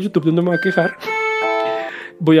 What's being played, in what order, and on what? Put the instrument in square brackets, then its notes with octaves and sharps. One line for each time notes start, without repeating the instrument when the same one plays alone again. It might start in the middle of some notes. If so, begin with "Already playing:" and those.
[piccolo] G6
[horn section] A4 [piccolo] C#7
[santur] E4 E5 G5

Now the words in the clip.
YouTube donde me voy a quejar. Voy